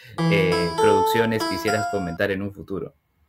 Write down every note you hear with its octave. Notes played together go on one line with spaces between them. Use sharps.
E3
E4
A4
E4
F5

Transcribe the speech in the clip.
eh, producciones quisieras comentar en un futuro?